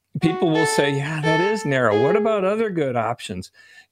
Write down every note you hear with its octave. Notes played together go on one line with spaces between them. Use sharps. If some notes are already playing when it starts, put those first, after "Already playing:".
F#4
A4
A4
G#4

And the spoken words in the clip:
people will say, "Yeah, that is narrow." What about other good options?